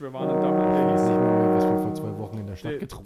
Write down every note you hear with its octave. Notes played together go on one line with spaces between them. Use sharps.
D#3 F#3